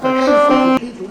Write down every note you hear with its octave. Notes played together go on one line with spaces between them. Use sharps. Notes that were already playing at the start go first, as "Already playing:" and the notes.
C4
D4
C4